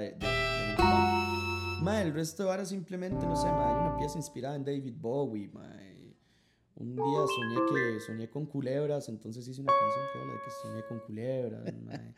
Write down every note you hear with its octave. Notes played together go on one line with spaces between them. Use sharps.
D#1 G4 E5
F#2 G#3 F4 F#4 A#5 E6
A1 C3 D4
A4 G#5 A#5
G4 C#6
C6 E7 G7
G#6
E4 C5 C6 D6
A#4 G6 A6 B6 C7
C#5 C#6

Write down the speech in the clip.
De, de, mi papá. Ma, el resto de ahora simplemente, no sé, ma, hay una pieza inspirada en David Bowie, ma. Un día soñé que soñé con culebras, entonces hice una canción que habla de que soñé con culebras.